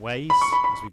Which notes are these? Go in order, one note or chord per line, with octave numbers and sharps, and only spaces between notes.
B5
C#6
B5
B5